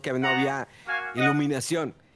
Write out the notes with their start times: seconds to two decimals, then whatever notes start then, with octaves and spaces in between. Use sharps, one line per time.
0.23 B3 D#4 F#4 F#5 A#5
0.86 A#3 C#4 F#4 F5 G#5
1.18 D#5 F#5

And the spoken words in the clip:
Que no había iluminación.